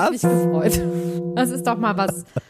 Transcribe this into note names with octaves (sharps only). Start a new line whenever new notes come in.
E3 F3 F4 B4